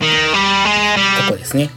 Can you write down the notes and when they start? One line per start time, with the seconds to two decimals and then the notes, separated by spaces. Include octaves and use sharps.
0.03 D#3
0.34 G3
0.65 G#3
0.97 G3